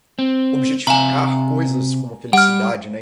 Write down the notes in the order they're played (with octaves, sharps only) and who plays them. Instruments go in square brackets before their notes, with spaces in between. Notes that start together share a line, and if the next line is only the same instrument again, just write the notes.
[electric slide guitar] C4
[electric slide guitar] C3 E5 F5 [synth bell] G#5 A#5
[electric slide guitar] G3 [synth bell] F#5 F6